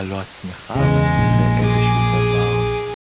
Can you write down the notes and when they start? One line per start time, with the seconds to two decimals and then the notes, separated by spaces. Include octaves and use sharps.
0.75 E2 C#3 G#3
1.17 A#1
1.61 G#4 D6